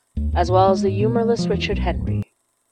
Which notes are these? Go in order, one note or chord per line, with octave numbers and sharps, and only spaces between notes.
D2
D#2
A2
G#3
G#2
B2
G#3
F3
E2
B1
D1
G#2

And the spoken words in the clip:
as well as the humorless Richard Henry,